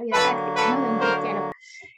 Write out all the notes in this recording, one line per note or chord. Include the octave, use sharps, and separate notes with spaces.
D3 F#3 A#3 A4 B4
A4 B4
A#4 C5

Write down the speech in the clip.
vida práctica ¿no? de un cristiano.